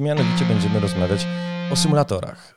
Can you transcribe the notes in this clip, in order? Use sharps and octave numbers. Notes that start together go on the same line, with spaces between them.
F3 A#5